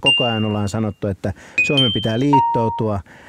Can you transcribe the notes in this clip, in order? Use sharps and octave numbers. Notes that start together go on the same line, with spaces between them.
F7
D#7
G7
A#5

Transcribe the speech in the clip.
Koko ajan ollaan sanottu, että Suomen pitää liittoutua.